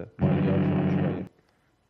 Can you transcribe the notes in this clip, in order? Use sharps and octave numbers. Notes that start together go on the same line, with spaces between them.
G2 D3 E3 F#3